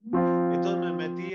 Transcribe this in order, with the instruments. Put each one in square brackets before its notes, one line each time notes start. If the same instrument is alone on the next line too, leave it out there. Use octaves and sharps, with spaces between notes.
[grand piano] F3 C4 F4